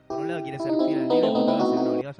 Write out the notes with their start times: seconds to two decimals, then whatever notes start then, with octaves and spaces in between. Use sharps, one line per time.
0.10 E4 G4
0.60 E4
0.69 D#4
0.79 C4 E4
1.10 B3 D#4
1.23 A3 C4
1.35 B3 D#4
1.47 C4 E4
1.60 D#4 F#4
1.77 D#4 F#4